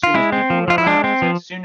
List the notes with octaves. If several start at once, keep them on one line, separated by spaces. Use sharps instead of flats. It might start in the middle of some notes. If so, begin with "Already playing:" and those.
F4
G#3 E4
C4
F3
F3 F4
E4
G#3 D4
C4
F3